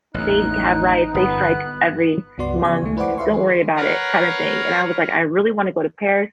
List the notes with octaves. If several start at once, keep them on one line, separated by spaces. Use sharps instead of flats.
A1 E2 D#4 F#6
G1 B3 F#6
C#2 G2 B3 F#4 D5 C6
C#3 F3 G4 G#5 C#6
C#2 D#3 A3
E4 B4 C5 D5 F#5 D6
B4 E5 F5 C6 C#6
E3 G#4
A#4 B4 C#5 F5 F#5 A#5